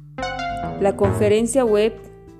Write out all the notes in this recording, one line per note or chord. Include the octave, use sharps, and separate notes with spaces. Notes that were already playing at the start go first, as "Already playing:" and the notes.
C4 F#5
F5
E2
F#2 A2